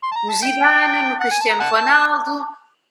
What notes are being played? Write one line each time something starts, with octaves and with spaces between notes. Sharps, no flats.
C6
A5
A#5
A5
G5
F#5
G#5
A5
A#5
F#5 A5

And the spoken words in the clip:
no Zidane, no Cristiano Ronaldo,